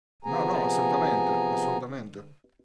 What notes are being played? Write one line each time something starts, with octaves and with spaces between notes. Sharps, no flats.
C3 F3 B3 G#4 G#5 A#5